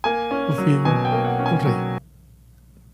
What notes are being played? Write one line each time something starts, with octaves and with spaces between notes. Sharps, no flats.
A#3 G#5
C#4
F#3
B2 G#5
G5
A#3
F#5
C#4
G#5
F#3